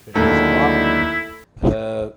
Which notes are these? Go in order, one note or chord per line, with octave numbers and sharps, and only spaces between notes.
D#2 D3 F#3 G#3 A3 E4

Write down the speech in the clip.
fechar esse bloco. Eh,